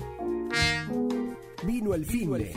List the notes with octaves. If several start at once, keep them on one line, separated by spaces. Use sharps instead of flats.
A#3 D4 F4
D#3 A#3
G#3 B3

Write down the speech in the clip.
Vino el Fin